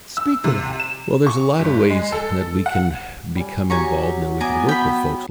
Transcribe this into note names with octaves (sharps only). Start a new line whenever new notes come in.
E6
C3
E7
C#6
G2
G#3
A4
F#5
G3 D5 G#5
F#3 F#4 G4 G#5 A#5 C#6
B3 D5 G#5 A#5
G5 B5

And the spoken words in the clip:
Speak to that well, there's a lot of ways that we can become involved and we can work with folks